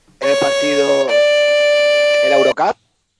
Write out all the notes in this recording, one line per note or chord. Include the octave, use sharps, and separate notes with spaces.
C#5
D5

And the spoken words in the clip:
en el partido el Eurocup,